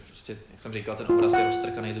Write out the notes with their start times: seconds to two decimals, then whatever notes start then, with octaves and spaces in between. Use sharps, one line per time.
1.10 F4
1.21 F4
1.33 F#5